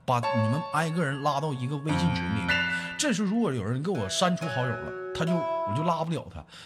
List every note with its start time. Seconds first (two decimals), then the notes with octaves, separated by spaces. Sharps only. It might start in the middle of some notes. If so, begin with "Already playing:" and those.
0.23 C#5 A5
1.89 F2
2.49 F#6 A6 B6 C7 E7 F7
3.95 E3
4.41 F#3 G#5
5.27 E4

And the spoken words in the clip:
把你们挨个人拉到一个微信群里头。这时候如果有人给我删除好友了，他就我就拉不了他，